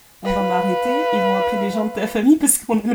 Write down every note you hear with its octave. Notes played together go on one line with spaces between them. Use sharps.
B4 F5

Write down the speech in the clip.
on va m'arrêter, ils vont appeler les gens de ta famille parce qu'on a le